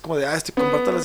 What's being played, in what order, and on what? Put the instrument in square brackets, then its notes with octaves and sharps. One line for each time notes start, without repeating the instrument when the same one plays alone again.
[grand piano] B3